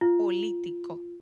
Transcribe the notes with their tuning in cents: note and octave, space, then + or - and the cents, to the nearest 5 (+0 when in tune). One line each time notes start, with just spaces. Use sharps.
F4 -10